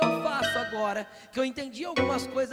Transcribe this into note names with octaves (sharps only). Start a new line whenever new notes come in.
E3 A#3 D5 E5 D#6
G1 E5 F#6 G6 A#6
F#2 C4 B4 C#6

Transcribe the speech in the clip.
eu faço agora, que eu entendi algumas coisas